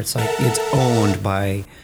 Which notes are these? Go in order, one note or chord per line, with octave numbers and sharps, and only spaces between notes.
A4 A#4 E5 F#5 A5 A#5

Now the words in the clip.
it's like it's owned by